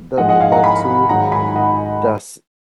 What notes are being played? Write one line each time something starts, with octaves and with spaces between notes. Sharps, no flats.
G#2 F3 G#3 D#5 F#5
D#5 F#5
F5 G#5
F#5 A#5
G#5 B5
G#2 D#3 F#3 F#5 A#5
G#5 B5
D#5 F#5